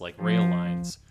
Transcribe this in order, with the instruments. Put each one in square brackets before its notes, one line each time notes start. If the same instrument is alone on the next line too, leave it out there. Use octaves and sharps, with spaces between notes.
[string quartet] F3